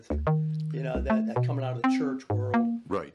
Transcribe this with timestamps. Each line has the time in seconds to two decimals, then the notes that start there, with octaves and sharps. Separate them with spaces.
0.10 D2
0.27 D#3
0.95 C2
1.10 A3
1.36 B2
1.84 C4
2.30 G#2
2.54 A#3